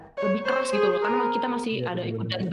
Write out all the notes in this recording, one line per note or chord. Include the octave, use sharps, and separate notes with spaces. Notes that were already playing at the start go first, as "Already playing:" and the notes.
C#5
C5
G#4
A#4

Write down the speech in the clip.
lebih keras gitu loh karena kita masih Iya, ada bener, ikut dan bener.